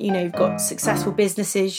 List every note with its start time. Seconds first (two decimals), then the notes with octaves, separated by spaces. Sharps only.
0.09 G5
0.34 G#2 E3 D#5
0.82 D2 D3 F3